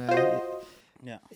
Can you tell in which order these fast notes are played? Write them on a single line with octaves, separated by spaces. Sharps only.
F4 C5 F#4 D#5